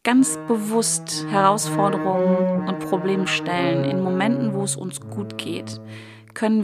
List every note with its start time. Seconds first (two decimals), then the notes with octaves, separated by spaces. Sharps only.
0.17 D#3
0.65 E3
1.14 D#3
1.62 D#3
2.10 F#3
2.58 D#3
3.55 C#3
4.03 C#3
4.99 A2